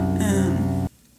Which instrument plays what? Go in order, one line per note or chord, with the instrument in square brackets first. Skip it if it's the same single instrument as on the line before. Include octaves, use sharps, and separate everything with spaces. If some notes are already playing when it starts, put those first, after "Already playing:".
Already playing: [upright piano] C2 [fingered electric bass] F#2
[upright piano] C3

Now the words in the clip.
um,